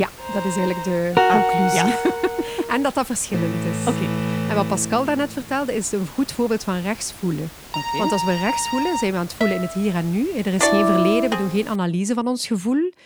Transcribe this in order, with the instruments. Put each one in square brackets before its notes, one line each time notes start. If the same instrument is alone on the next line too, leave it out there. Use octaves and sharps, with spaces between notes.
[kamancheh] C5 A#5
[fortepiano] F#4 [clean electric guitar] A#4 [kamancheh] F#5
[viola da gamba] A2 E3
[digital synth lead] A#5
[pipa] E5
[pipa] D4 F#4 D5 [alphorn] E4
[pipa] C4 G#4